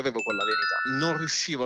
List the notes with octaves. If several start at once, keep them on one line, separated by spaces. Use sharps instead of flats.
E7
F6
E6
F#6
A6